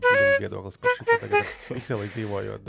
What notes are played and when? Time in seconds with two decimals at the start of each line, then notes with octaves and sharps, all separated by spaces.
0.03 B4
0.14 C#5
0.84 B4
1.07 A#4
1.31 G#4